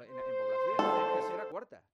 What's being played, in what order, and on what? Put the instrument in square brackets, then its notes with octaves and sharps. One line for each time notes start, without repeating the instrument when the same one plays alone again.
[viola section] C5
[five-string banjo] A4